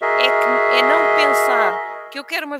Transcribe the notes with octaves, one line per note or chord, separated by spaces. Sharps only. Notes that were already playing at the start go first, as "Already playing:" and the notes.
F#4 G#4 A#4 D#5 E5